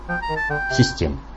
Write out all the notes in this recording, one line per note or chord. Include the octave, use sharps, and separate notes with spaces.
F3 G5
A#5
D#3
A5
D3 G5
C3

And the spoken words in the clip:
систем.